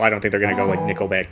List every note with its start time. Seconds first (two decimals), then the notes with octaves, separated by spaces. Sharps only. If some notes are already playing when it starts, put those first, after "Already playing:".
0.44 G#2
0.52 B3
0.59 G3
0.67 D#3
0.75 E3